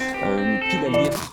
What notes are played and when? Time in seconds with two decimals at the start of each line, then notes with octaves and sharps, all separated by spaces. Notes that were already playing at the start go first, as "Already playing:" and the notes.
Already playing: C4
0.14 G4
0.38 C4
0.62 A4
0.86 E3
0.94 D5